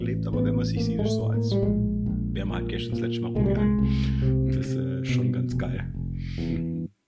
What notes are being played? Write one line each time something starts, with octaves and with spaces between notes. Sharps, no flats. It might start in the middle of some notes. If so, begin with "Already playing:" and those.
Already playing: A1
A1 B3
A2 A#3
G#3
A3
A2
A#3
G3
A#1 G#3
A#1
A#2
A#2
C2 G#3
G3
G#3
C2
C3
C3
B2
F1
F1
E2